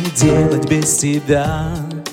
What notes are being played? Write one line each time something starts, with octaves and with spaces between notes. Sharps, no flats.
D#4
C3
D#3